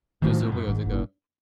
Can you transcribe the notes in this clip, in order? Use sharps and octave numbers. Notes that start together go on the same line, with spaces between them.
A2 D#3 F3 F#3 C4
D2 C3
F#2
G#1 G#2 D#3
F#1 B1